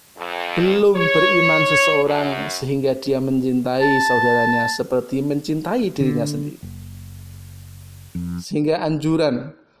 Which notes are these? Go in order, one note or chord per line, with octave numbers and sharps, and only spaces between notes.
F2
C#5
F#2
A5
D3
F#1
F2